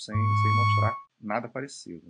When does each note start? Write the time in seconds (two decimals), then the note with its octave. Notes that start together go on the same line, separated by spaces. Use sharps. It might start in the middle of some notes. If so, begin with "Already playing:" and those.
0.15 G#2 C#6